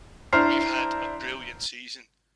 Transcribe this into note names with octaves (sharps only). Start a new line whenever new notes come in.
D4 E4 C5 A#5 F6 C7